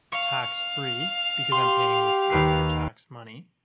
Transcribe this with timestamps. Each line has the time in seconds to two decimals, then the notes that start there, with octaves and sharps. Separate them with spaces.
0.12 F5 C#6
1.52 G4 C6
2.30 D#2 B4 C7